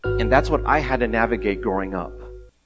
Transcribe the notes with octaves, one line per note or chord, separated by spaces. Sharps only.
G#1 F#4 B4 F6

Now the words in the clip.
And that's what I had to navigate growing up.